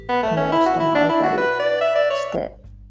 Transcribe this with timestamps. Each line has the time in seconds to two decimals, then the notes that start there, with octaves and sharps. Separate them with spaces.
0.09 B3
0.23 A3
0.37 C#4
0.52 E4
0.66 F#4
0.80 E4
0.95 D4
1.09 E4
1.23 F#4
1.37 B4
1.59 D5
1.81 E5
1.95 D5
2.10 C#5